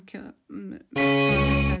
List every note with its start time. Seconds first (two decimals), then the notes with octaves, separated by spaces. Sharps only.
0.96 C#3 C#4 B6 D#7
1.30 C#2